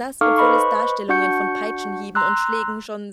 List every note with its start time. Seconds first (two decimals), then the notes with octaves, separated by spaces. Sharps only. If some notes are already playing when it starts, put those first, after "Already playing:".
0.21 D#4 A4 F5 C#6 D6 F6
0.38 B4 C5 D#5 B5 C#6
1.09 D4 F#4 F#5 C#6 G6 C#7
2.15 A#5 C6 E6 F#6